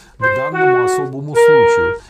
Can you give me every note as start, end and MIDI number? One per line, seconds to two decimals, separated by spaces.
0.22 0.46 72
0.53 1.06 66
1.35 1.92 70